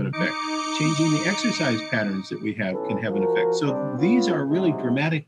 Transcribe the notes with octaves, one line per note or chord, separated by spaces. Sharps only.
D#4 D6 C#7
B1 E3 C#4 A4 B4
F3 F#4 A#4
G3 C4 D4
B3 C#4 F4
D2 G#2 C3 F#3 G#3